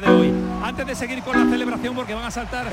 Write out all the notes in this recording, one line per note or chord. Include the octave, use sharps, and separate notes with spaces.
F#3 A#3 D#4 F#4 B4
B3 D#4 G4